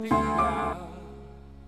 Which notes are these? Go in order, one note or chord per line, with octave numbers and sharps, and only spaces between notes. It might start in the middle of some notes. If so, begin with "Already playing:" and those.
Already playing: A3
D2 C6
D6